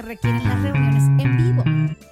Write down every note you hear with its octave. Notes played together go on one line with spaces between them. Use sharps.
A#2
G2
C#3
B2
D#3